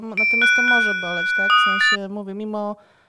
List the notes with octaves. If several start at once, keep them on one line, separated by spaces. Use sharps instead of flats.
D7
F#6
F#6
D#6
A6